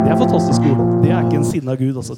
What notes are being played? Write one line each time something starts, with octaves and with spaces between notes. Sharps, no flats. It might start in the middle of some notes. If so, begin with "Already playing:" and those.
Already playing: A2 F3 G4
F3
A#2
F3
A#2